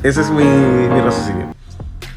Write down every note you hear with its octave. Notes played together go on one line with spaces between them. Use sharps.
G#2
F3 A#3 C#4 F4
G#2
F3 A#3 C#4 F4
D#2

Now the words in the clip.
Ese es mi, mi raciocinio.